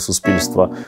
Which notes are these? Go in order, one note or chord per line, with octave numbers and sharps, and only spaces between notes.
B2 A#3 D4 C#5 E5